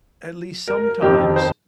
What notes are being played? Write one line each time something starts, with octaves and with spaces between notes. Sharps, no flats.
A#4
F2 D#3 G4
C5